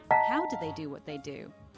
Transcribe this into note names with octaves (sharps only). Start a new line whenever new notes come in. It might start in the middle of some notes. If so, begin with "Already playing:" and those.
D#5 F#5 A5 A#5 B6